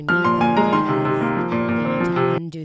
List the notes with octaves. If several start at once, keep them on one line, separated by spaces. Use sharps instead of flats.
F3 F6
A#2 C6
A#2 G#5
G#3 A#5
D#3 C6
C3
C3
A#3
F3
A#2
A#2
C4
F3
C3